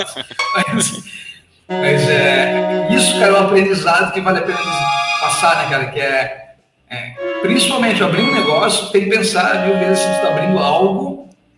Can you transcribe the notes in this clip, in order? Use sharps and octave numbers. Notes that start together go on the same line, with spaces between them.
C#6
F#3 D#4
F5 G#5 D6 D#6
E4 F4 C#5
D3
C#6
C#4 D#5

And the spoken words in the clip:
Mas, mas é, isso, cara, é um aprendizado que vale a pena passar, né, cara? Que é, é principalmente abrir um negócio, tem que pensar mil vezes se tu está abrindo algo